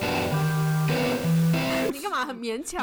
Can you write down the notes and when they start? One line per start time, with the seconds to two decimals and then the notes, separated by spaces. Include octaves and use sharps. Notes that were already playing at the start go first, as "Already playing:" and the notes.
0.02 F2 B3 F#4 G4 A#4 A5
0.32 D#3
0.89 B3 C4 E4 A#4 B4 C#5
1.24 E3
1.53 C4 E4 C5